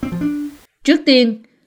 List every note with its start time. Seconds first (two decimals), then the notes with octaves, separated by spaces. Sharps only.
0.03 C4
0.12 F3
0.21 D4